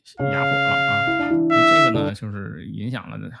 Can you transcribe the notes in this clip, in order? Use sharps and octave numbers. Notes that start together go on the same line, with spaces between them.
C#3 C#4 F5
E4
D4
E3 E4
E5
D3 D4